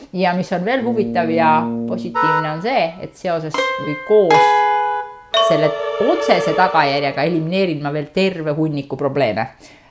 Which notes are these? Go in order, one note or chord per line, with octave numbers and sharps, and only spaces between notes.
A#2
A4 B4 A#5
C5 C6
G#4 B4
A4 A#4 D5 E5 C#6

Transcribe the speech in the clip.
ja mis on veel huvitav ja positiivne, on see, et seoses või koos selle otsese tagajärjega elimineerin ma veel terve hunniku probleeme